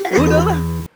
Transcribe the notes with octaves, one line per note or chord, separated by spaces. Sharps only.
E2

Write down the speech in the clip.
Udah lah.